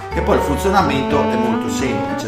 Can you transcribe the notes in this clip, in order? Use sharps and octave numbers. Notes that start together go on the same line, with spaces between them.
F#3
A3
B3
C#4